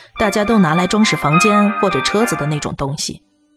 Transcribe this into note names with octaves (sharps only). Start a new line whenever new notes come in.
A#3 F4 D6
C4 G4 D6
C4 F4 D6
C4 F4 C6
A#3 F4 D#6
A#3 D4 G4
C4 D#4 G4 D6
G#3 D4 F4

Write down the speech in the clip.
大家都拿来装饰房间或者车子的那种东西，